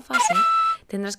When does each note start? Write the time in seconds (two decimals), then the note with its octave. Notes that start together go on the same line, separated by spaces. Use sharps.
0.14 F6
0.19 B5
0.24 A5
0.29 F5
0.34 E6